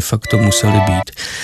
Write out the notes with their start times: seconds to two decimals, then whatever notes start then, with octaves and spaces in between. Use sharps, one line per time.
0.24 F4 D5 B6
0.61 D5 E5 F#5 A5 B5